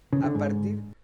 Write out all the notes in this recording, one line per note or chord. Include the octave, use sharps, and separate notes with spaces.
C#3
D3
G#2